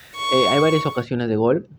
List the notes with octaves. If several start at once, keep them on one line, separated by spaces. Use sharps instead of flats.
C#6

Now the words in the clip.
Eh, hay varias ocasiones de gol.